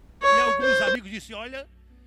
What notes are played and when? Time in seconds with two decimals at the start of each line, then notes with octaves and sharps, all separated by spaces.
0.23 C#5
0.62 C5